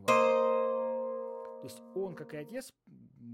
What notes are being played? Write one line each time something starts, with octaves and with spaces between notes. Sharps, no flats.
A#3 C5 D#5